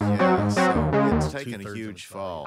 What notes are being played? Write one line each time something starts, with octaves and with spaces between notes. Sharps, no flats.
G#2
F#3 C4 F#4
G#2
F#3 C4 F#4
D#2
C#3 G#3
D#2